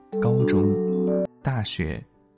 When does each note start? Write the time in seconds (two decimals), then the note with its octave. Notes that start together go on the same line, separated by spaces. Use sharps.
0.12 G3 A4
0.37 D4 F#4
0.63 F#3
0.88 C4 F#4
1.07 D5